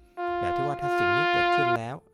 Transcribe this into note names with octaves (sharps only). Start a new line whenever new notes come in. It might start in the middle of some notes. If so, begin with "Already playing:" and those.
F4
F4